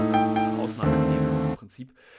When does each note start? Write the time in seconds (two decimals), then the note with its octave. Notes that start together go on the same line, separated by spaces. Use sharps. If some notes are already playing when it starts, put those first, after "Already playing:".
Already playing: A2 A3 D#4
0.14 G5
0.36 G5
0.83 D#2 D3 A3 C4